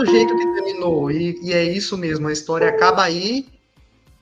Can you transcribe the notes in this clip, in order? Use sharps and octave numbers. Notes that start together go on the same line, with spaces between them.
F4
A4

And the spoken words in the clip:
do jeito que terminou, e, e, é isso mesmo, a história acaba aí,